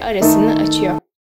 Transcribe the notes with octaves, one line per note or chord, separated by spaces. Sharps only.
D#3 A3 D#4 A4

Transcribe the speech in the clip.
arasını açıyor.